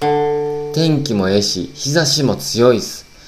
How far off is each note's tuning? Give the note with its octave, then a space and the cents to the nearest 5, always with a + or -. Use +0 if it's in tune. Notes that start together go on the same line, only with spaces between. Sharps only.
D3 +10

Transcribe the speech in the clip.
天気もええし、日差しも強いです。